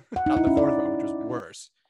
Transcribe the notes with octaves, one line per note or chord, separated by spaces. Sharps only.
F#5
D#4
E4
C#4
D5